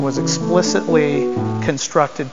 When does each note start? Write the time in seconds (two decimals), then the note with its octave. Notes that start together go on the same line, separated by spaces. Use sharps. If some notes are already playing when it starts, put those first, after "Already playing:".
Already playing: C#3
0.17 E3
0.41 A3
0.65 D4
0.88 B3
1.13 F#4
1.36 A2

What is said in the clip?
was explicitly constructed